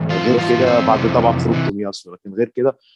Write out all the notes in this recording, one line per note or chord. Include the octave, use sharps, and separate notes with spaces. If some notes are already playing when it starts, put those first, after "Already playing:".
Already playing: G#2 E3
F4 F5
G#2 E3 F4 F5
C#5
C4 C5
F2 C3 E3
C3 E3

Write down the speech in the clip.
غير كده بعد طبعا خروج تومياسو لكن غير كده